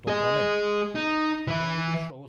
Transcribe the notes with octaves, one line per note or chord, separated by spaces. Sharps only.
G#4 D#5
D#4
E3 E4